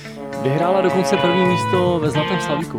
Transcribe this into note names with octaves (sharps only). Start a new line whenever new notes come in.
C#3
B4
A#3
F3